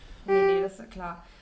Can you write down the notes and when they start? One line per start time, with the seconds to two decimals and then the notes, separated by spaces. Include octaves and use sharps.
0.29 G4